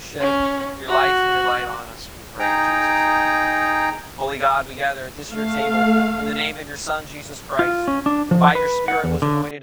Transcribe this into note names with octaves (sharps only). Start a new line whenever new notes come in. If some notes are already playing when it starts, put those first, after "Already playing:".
C#4
F#4
D#4 G#4 G5 A#5
A3 F5
F4
C#4
D4
F3
B4
F#5
E2
D3